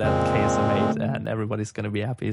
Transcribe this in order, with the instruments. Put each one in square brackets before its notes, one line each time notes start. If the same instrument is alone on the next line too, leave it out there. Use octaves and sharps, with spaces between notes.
[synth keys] F2 C#3 [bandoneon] A#2 G#3 C4
[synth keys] D3 A3